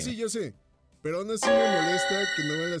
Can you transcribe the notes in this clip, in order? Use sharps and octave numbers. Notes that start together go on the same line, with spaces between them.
C4 G4 C#5 F#6 A#6 B6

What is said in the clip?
sí, yo sé. Pero aún así me molesta que no vean la